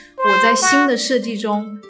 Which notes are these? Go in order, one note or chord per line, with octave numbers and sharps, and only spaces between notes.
C5
F#4